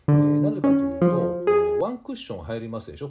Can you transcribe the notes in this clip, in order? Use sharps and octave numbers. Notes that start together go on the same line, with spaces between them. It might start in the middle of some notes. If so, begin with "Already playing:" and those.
D3
C#4
F3
G#4